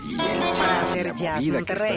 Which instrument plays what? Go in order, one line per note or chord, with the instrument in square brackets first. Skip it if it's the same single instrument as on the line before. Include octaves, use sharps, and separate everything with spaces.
[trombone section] F2 C#3 F#3 [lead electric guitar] E4
[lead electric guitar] F4
D#4
E4